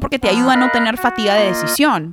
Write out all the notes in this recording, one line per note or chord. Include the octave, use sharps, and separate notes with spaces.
F3 B3
A#4 D#5 F5 A#5 B5 F#6
F#4
A#3 F4 D#5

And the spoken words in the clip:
Porque te ayuda a no tener fatiga de decisión.